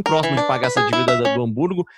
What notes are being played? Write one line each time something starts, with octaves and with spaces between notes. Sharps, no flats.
A#4
E3
D4
B4
G#4
E4
E5
C#4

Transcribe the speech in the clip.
próximo de pagar essa dívida da- do Hamburgo.